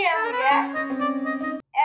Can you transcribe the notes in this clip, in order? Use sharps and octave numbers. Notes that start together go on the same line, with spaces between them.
A4
A#4
B4
C5
C#4 C#5
C#4 D#5
C4
C#4 D5
D#5
D#4 D#5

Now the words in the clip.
é a mulher? É